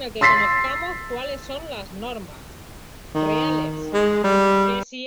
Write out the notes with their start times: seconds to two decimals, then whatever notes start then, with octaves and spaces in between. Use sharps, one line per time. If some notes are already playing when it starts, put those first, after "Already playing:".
0.21 C6 E6 A6 B6 C7
3.15 D#3
3.94 G#3
4.24 G3